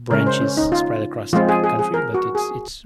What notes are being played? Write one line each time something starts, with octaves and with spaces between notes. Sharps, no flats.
C#3 G#3 C#4 A#4
C5
C#4
D#4
F4
F3 G#3 C4 F4
G#4
G#4
G#4
A#4
F#4
G#4